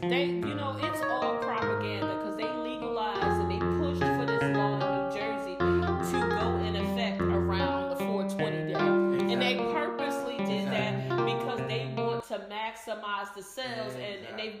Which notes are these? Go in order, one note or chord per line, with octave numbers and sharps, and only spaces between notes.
F3
G#2
D#4 D#5
D#5
C#5
A#3 D#5
C5
C5
G#2 A#4
D#4
D#4
A#3
G4
F2 G#4
F2
C#3 G#4
A#4
C#3
G#4
C#4 G4
C#4
F2 F4
F4
G4
F2
G#4
A#4
G#4
F2 G4
G3
F2
C#4
G3
D#3
G4
G3 F4
G3
A#3
C#4
G3
C3
F4
A#3 G4
C3
A#3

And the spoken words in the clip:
They you know it's all propaganda because they legalized and they pushed for this law in New Jersey to go in effect around the 420 day, and they purposely did Exactly. that because they want to maximize the sales and, and they've Exactly.